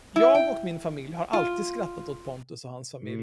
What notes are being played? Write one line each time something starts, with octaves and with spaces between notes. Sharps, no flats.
E4
G5
F4